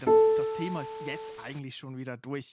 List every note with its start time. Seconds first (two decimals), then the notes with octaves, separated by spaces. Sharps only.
0.07 A4